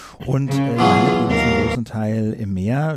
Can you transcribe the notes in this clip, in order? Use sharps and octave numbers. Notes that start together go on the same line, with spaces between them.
C#3
B2 E3 F#3 F4 G#4
D#2 A#4 F5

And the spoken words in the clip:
ja. und äh, landet eben zum großen Teil im Meer.